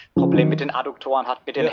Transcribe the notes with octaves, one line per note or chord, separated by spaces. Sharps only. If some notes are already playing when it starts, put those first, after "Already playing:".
C#3 F3
D#3 F#3